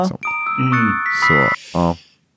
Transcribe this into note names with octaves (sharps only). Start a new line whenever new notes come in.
A#5 D#6 D7
E6
C#6 D#6 F#6 A6 C#7
B6
B5 D#6 E6 B6 C7